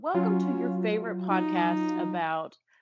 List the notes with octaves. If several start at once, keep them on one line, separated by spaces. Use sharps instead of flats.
F#3 C#4 F4
D#4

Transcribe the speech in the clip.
Welcome to your favorite podcast about